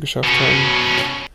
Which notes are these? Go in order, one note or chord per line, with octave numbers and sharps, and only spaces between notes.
B2 C#4